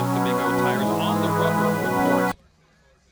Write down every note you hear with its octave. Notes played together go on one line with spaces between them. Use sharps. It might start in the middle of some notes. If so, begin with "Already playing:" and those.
Already playing: B2 F#3 C#4
B4
G#2 E3 G#3
B4
B2 F#3 C#4 B4